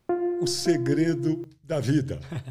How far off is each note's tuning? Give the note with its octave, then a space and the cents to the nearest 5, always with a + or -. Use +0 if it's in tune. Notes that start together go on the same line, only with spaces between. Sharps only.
F4 +5
F4 -40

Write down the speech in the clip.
o segredo da vida?